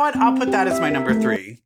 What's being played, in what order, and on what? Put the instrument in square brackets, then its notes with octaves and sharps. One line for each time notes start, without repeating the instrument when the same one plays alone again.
[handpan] C4
G4
E5
A#4
A3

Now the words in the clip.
what? I'll put that as my number three.